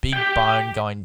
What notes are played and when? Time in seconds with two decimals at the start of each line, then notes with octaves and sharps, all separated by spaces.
0.13 G4 G5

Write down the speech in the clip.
big bone going